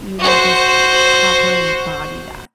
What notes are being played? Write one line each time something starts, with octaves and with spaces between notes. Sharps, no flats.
F#4 C5